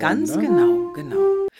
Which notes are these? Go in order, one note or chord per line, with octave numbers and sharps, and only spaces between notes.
D#4
D#4
D#4
F4
G4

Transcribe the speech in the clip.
Ganz ne? genau, genau.